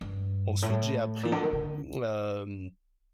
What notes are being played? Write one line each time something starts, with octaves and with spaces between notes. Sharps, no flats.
G2
A2
A#2
D3
D#3
D3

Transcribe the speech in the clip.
Ensuite, j'ai appris euh,